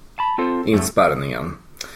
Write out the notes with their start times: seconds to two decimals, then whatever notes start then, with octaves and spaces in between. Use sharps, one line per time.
0.19 A5 B5
0.38 C4 F4 A4 C5
0.73 F#2 A3